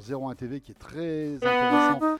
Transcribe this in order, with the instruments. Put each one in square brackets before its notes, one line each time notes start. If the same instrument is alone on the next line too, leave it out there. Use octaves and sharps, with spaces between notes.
[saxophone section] B3
[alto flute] D4
D#4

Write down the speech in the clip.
01 TV qui est très intéressant